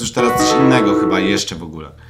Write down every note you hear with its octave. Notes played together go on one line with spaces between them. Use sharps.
F#4
B4
D#4
A4
E4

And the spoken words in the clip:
już teraz coś innego chyba jeszcze w ogóle.